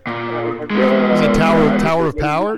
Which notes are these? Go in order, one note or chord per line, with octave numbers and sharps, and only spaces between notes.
A#2
G#3 B3